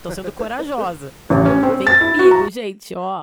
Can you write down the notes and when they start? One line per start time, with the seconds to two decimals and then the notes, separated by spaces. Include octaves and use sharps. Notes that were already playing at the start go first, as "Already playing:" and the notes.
1.30 A1
1.45 C#4
1.63 C4
1.87 A6
2.01 E4
2.19 F#4
2.31 A#5